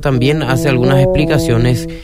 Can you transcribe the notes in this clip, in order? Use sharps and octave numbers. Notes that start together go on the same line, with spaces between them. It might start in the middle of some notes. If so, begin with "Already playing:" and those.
D#3
E3
F#3
E3